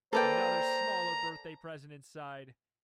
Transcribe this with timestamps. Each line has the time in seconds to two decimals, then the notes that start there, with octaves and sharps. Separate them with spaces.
0.13 A#3 A4 B4 C5 D5 G5 A#5